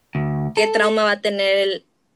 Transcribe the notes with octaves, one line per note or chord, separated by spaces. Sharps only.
D2
A4